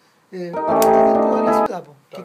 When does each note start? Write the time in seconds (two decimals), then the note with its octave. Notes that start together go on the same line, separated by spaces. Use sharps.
0.53 D#4 A#4
0.68 E3 A3 C#4 G4
0.86 D#4
1.14 D4 D#4 F4
1.32 D#5 A5
1.46 B3 E4 G#4 D#5